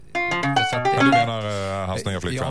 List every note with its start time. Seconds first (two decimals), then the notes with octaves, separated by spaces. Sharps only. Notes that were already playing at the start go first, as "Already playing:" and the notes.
0.15 F4
0.31 F3
0.43 C#3
0.56 F#5
0.73 B2
0.85 G4
1.00 C#4
1.12 F5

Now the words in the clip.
det- så att, Ja, du nej. menar eh, hans nya flickvän?